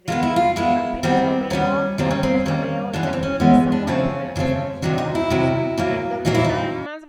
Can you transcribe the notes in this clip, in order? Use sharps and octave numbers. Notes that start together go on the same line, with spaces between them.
D#3 G#3 B3 F4
E4
F4
D#3 G#3 B3 E4
D#3 G3 B3 C4
D#3 G3 B3 C#4
D#3 G3 A#3 C4
C#4
C4
D#3 G3 A#3 C#4
E3 G#3 B3 D4
C#4
C4
C#4
E3 G#3 B3 C#4
D4
C#3 F3 A3 C4 C#4
C#3 F3 A3 C4 C#4
C3 D#3 F#3 D4
D#4
E4
C3 D#3 F#3
A#2 F#3 A#3
A#2 F#3 A#3 D#4
E4
D#4